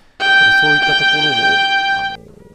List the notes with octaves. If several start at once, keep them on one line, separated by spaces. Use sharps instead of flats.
G5
G5